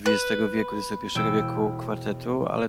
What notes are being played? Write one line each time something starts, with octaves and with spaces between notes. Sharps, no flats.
B4
E1 G5 E6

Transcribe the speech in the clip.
XX wieku, XXI wieku kwartetu, ale